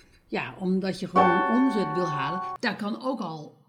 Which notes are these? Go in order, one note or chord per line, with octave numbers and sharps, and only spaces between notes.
F#4 G5 A5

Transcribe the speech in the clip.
ja, omdat je gewoon omzet wil halen, daar kan ook al.